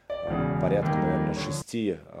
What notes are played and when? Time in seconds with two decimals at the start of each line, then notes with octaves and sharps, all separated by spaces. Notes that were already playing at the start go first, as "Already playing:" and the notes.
0.10 D5
0.27 E1 E2 C#3
0.82 D#2 D#3 G3 A#3
1.35 D3 F3 C#5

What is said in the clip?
порядка, наверное, шести